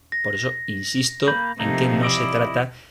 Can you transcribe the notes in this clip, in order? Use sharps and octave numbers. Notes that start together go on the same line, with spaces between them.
A#6
A#3 B5 G6
C3 F3 A3 A#3 D#4
E4 D5 D#5